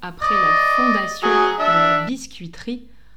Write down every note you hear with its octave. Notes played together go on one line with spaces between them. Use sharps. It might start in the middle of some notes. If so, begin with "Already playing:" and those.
D5 D#5
F#3 G#4
D4 E5